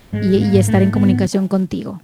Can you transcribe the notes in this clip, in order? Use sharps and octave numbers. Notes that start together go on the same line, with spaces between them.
G#2 G#3
G#2
A#3
G#2
A3
G#2
D3 B3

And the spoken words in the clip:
Y, estar en comunicación contigo.